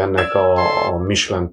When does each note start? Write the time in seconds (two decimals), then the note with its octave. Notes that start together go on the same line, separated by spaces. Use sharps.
0.18 D5 E6 G#6 E7
0.57 A4 C6